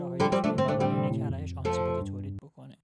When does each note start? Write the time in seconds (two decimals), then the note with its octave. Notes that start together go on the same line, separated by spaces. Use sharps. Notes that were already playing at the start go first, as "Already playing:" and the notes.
Already playing: F3
0.20 D3 G3
0.32 G3 C4
0.44 A3 D4
0.55 D3 C4
0.68 A3 D4
0.74 A2
0.80 G3 C4
0.93 C3
1.10 A2
1.29 F2
1.65 F3 A3
2.01 G2